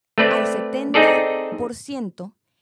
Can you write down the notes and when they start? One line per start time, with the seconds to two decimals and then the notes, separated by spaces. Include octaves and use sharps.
0.18 A3 C4 B4 D5
0.94 C4 D#4 G#4 A4 D5